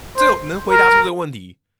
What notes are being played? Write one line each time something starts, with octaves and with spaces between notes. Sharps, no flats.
C5
A#4